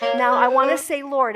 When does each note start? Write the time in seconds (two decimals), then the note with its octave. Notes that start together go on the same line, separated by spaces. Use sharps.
0.01 A#3 C#5
0.25 C#5
0.32 B3
0.47 C5
0.62 C#4 C5